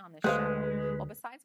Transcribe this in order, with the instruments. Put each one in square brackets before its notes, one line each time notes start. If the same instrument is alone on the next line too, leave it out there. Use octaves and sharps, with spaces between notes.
[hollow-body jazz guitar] D2 A3 [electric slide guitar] G#3 [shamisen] G4 C5 F5 [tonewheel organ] B4